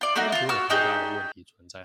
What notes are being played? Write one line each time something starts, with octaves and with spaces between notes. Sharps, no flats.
F4 D5
A3 A#3 D#4 F#4
F4 F5
F#4 E6 F6
D4 D#4 G4 G#4